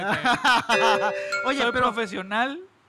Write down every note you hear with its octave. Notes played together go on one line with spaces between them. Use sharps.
G4 C5 D5 G#6 B6 D#7
F6 C#7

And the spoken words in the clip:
a caer. Oye, Soy pero, profesional